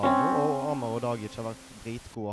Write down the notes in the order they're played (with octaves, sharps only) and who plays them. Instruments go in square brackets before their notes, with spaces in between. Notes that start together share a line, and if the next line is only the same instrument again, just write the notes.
[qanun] C4 C#4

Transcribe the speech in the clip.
nå. Og Amar Odagic har vært dritgod.